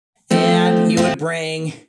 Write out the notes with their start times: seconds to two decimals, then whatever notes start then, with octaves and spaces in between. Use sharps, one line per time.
0.30 F3 A3 C4
0.97 F3 A3 C4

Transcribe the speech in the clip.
and you would bring